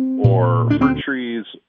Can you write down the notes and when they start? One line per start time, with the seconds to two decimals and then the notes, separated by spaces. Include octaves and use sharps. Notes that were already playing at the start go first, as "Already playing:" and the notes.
Already playing: C4
0.24 A#2
0.70 D2 D4
0.81 C4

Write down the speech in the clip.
or fruit trees,